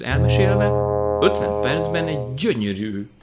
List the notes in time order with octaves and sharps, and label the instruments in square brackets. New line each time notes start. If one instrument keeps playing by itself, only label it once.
[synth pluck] E2 B2 [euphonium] G#2